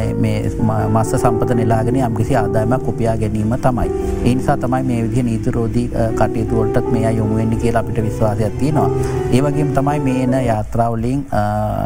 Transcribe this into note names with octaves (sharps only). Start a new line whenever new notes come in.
C#3 A#4
D#2
E3
D#2
C#3 A4
D#2
F#4
E3 G4
D#2
C3 F#4
D2
D#3
D2
C3 G4
D2
D#3
D2
E3
G2
G2
E3
G4
E3 F#4
G2
G2
E3
E3
G2
G2
E3
E3
G2
G2
E3
C3 F#4
C#2
E3 G4
C#2
C3 G#4
C#2
E3 A4
C#2
B2 A#4
C2
C2 B4
B2
B2
C2
G4
C2 G#4
B2
D3 F#4
F#2
F#2 F#4
D3
D3 A4
F#2 B4
F#2 C#5